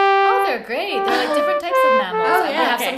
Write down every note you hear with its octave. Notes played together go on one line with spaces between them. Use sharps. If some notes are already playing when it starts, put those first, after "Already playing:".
Already playing: G4
G4
D5
C5
A4